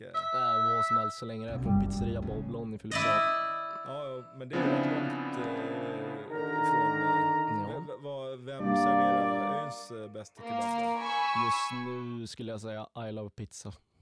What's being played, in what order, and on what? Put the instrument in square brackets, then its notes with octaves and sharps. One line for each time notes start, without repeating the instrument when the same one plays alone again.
[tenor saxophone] E5
[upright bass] B1 C#3
[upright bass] F#1 [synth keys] G3
[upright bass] G#1 D2
C#3
[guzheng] E4 D5 D#5
[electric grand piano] C#3 F3 B3 C4 D4 E4
[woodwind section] D3 D#3 A#4 A#5
[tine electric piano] G3 D4 [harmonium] A#3 [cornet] D5
[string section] A#3 A#4
G#5 B5 C#6 E6